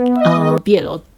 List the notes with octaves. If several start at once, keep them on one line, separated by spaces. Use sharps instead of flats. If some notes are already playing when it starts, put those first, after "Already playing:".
Already playing: B3
E5
D#5
G#3
D#5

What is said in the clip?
呃 BL